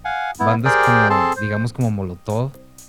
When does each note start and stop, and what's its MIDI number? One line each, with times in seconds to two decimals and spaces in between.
0.05 0.31 77
0.05 0.31 78
0.05 0.31 80
0.39 0.55 59
0.39 0.55 64
0.65 1.08 67
0.65 1.08 68
0.65 1.08 70
0.65 1.08 72
0.65 1.08 74
0.65 1.08 79
1.10 1.33 60
1.10 1.33 68
1.10 1.33 69
1.10 1.33 81
1.10 1.33 84
1.36 1.64 72